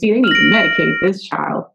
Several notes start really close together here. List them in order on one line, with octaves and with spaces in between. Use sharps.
F6 F#7 A#6 D7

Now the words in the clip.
They need to medicate this child.